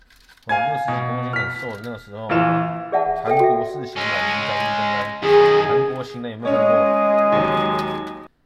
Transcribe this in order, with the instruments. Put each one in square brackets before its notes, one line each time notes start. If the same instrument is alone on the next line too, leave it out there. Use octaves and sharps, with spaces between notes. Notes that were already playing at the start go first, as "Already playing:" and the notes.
[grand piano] F5 G#5 G#6
B2
F6 B6
A#1 E3 F4 F6 E7
[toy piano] G#4 D5 E5 F#5 A5
A4 E5 G5
F#4 E5
[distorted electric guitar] G#3 C#4
[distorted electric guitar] F#2 D#3 [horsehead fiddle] G#4
[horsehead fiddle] G#3 D#5 [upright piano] C#4 C#5
[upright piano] D#2 F#3